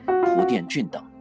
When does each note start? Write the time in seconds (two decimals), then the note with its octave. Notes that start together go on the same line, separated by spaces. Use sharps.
0.08 F#4
0.23 F4
0.38 F#4